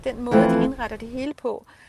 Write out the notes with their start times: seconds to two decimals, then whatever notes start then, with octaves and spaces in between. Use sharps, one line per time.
0.31 F2 E3 A3 C4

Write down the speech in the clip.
Den måde, de indretter det hele på,